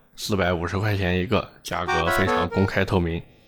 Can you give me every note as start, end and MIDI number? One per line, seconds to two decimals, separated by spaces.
1.88 2.00 66
1.88 2.00 79
1.88 2.00 82
1.88 2.00 86
2.06 2.22 65
2.06 2.22 73
2.06 2.22 76
2.06 2.22 78
2.06 2.22 83
2.27 2.43 59
2.27 2.43 69
2.27 2.43 73
2.51 2.65 70